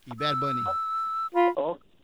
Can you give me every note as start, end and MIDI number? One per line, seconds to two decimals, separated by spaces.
0.20 1.27 88
1.35 1.48 65
1.35 1.50 83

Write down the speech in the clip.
Y Bad Bunny. Oh,